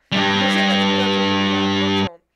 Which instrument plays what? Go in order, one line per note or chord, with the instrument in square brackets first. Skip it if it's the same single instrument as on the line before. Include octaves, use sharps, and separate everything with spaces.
[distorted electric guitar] G2 G3